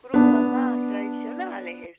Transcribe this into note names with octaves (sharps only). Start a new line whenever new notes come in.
B3 D4